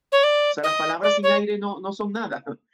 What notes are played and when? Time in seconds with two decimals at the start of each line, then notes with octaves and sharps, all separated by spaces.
0.12 C#5
0.23 D5
0.63 D#5
1.03 D5
1.23 C#5